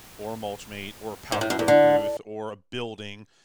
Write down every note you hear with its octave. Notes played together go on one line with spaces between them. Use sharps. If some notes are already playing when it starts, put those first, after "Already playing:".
G#2
A2
F#2
E2
D3